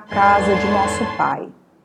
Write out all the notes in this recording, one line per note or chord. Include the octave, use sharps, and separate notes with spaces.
E2 G#2 D3 B4 C#5 G#5 A5 C6